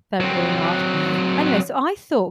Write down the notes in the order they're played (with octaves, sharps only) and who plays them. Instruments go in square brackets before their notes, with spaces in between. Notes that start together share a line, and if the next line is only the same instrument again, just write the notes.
[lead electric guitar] F#3 C4